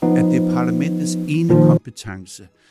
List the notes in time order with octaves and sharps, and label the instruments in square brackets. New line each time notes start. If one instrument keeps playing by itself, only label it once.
[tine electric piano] F3 B3 D#4
A#2 D#3 F3